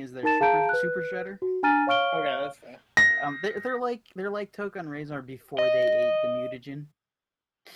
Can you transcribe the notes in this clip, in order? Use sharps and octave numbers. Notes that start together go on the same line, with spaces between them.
D#4 A#4 A5 A6 E7
G#4 F5 A5 A#5 G6 D7
B4 F#6
F#4
D4 G#5 A#5 F6 A6 D#7
C#5 F5 C#6 F6 D7 G7
A#6
D#5